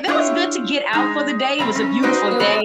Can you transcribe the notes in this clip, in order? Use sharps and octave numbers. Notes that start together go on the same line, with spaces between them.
D4 E4 F4 G4 C#5
G#3 D#4
C3 G3 C4
C#4
D#4 F#4 B4 C5 D5
B3 C4 C#5 D#5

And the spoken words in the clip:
That was good to get out for the day. It was a beautiful it day.